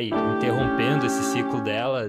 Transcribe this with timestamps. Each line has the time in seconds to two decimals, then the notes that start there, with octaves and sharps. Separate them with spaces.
0.12 A3 D4 E4 G4
0.61 C#4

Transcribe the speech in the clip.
e interrompendo esse ciclo dela